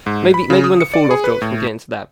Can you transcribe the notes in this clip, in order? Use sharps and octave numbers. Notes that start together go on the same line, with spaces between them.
G#2
B5
C#3
D#6
C#7
D5
G#4
B4
A2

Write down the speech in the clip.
Maybe maybe when the fall off drops, we'll get into that.